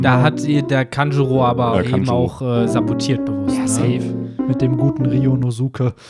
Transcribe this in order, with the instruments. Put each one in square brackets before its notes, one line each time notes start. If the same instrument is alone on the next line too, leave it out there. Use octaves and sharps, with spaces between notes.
[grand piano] B2 F#3 B3 F4
D4
D#4
E4
F4
F#4
G#4
F2 C#3 F#3 A3 C4 A#4
A4
A#2 G3 A#3 G4
E4
D#4
C#4
C#4
C4
A#2 F#3 A3 C4
C4
C#4
E4
D#4
E4
D#4
D2 C#3 F#3 A3 C4 D4
C#4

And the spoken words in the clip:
Da hat der Kanjuro aber Ja, eben Kanjuro. auch äh, sabotiert bewusst. ja ne? safe mit dem guten Ryo Nosuke.